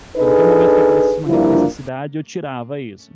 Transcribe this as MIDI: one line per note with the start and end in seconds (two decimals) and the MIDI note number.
0.16 1.18 62
0.16 1.18 63
0.16 1.18 68
0.16 1.18 69
0.16 1.18 71
1.27 1.65 43
1.27 1.65 53
1.27 1.65 58
1.27 1.65 62
1.27 1.65 64
1.27 1.65 65